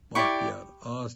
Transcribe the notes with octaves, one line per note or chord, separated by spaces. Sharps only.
E4 G4 D5 C#6